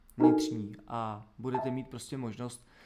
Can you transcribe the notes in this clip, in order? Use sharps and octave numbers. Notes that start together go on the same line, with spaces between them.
D4 D#4 F#4 A4 A#4 G#5
E5 A5